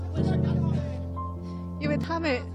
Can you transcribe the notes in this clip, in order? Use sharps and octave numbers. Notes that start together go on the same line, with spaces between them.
C3 D#3 F#3 A3
D#3 A3 C4